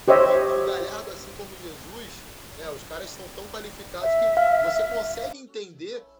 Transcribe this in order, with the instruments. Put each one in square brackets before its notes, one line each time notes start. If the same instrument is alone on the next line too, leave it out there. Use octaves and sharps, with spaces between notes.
[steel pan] G4 C5 C#5 D#5 E5
[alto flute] E5
[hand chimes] F5